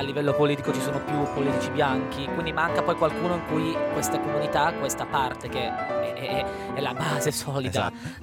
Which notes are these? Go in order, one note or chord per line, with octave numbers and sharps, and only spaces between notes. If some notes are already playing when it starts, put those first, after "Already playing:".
Already playing: A2 F#3 B3 B4
A2 D5
F#3 B3 C4
D4
E4
A2 F#4
C4
F#3 B3 D4
A2 C4
F#3 B3
A2 D4
E3 A3
A2 C4
D4
E3 A3
E4
F#4
A2 D5
C5
D5
E3 A3
A2
E3 A3
G5
F#5
E5
B2 D5
G3 B3 G5
B2
E5
G3 B3